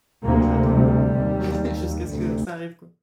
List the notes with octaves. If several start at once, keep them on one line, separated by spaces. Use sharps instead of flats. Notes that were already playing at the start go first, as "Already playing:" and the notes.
D2 C3 A#3
G3
D#2
D2 C3